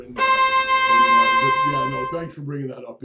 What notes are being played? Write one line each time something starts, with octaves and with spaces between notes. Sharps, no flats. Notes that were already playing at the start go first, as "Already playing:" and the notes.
C5 C6